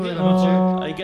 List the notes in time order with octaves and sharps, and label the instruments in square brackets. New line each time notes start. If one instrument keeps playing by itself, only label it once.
[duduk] F#3